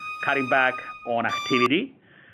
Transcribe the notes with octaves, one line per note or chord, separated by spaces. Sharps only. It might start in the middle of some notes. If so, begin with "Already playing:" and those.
Already playing: D#6
D6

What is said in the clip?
cutting back on activity.